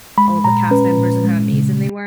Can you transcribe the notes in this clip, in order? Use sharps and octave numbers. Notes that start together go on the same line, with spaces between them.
G#3 B5
A#2 A#5
C#4 B4
A#2
G#3
C#3